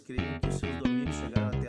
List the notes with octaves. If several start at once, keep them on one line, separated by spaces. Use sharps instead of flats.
E2
F#1
E2
B3
D2
G#2
C2